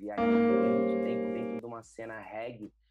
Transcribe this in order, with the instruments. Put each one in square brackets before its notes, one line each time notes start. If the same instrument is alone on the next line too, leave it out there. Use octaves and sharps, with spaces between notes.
[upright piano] G#2 [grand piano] A#3
[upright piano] G3 C#4 G4 C5